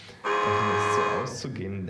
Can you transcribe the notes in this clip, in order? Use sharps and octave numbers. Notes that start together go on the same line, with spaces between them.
E2 G#2 F3 G#4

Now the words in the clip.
Davon ist so auszugehen.